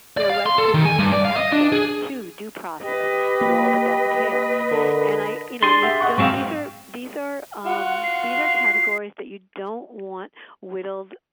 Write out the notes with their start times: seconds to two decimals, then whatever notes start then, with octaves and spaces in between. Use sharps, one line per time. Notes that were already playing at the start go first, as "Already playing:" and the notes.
0.17 D5
0.30 F5
0.46 C6
0.58 A4
0.74 D#3
0.85 G#5
0.99 G2
1.12 D5
1.25 F5
1.36 D#5
1.52 D4
1.72 G#4
2.83 G4 B4 D#5
3.41 A#3
4.71 D3 A#4 B5
5.63 D4 G#4 C6 A6
5.82 G4 E5 F#5
6.00 D#5 F#5 C#6
6.18 G#2 F#3 G#3 C4 F5 G5 C#6
7.66 F4 F#4 F#5
8.03 C7